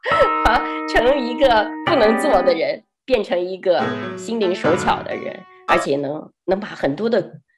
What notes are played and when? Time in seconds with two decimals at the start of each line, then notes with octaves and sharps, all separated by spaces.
0.12 D#4 A#4 C6 E6
1.87 G#3 B3 C#4 G4 D5
3.79 A2 G#3 B3
4.03 F#3
4.42 A3
4.64 F2 G#2 D3 F#3 B5 E6
5.11 F#4
5.68 E4 F4 C#5 D#5 D6 E6